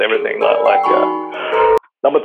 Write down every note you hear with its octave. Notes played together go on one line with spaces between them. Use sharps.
G#4
A#4 D5 G#5 B5
F#5 G5
D#4 F#4 G#5 B5 C#6
D#5
A4 B4 C5 A#5 C6